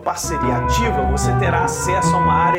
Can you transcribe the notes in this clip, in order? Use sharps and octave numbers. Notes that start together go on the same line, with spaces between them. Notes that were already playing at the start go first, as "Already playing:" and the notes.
C#2 E4
B2
B4
C#2
G3 F#5
C#2
G4
B2
E2 A#4
C#3
B4
E2
E3
E2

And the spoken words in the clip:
parceria ativa, você terá acesso a uma área